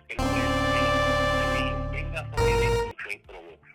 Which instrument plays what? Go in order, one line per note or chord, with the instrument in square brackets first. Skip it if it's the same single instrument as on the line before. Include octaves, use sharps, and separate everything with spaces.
[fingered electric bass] D1 C#4 [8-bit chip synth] C4 [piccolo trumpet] D5
[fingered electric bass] G#1 F#2 A#2 [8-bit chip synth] A#4